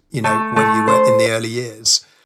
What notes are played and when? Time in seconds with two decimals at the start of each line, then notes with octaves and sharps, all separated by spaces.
0.24 A3
0.56 A3
0.88 C5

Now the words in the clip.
you know, when you were in the early years?